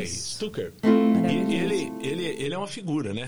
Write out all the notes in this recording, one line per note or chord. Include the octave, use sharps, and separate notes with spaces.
A3 C4 E4 F4